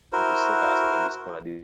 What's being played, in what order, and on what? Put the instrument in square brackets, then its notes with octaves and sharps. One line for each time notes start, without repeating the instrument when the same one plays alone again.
[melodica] E4 F#4 A#4 C5